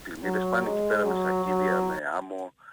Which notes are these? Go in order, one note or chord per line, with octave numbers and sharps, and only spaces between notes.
F#3
G#3
F#3
F#3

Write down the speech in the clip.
πλημμύρες, πάνε εκεί πέρα με σακίδια, με άμμο,